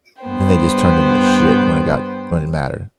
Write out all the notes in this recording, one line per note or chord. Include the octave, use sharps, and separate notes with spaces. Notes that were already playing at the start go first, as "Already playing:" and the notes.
G2 B3 C5 G5